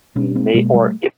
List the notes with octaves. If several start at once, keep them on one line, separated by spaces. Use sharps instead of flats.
B2 B3 C#4
A#3 C4
B2 G#3 A#3
G3 A3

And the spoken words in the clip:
may, or if